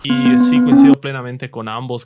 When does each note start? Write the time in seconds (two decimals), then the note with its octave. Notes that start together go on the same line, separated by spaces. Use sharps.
0.10 B3
0.25 B3
0.41 B3
0.56 B3
0.72 C#4